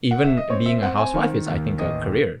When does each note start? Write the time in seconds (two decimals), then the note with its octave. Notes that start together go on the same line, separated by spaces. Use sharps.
0.11 F#5
0.24 E5
0.37 D#5
0.49 C4 C#5
0.66 E5
0.82 C4 F#5
0.98 G#5
1.14 D#3
1.47 D#2
1.79 A1 D#5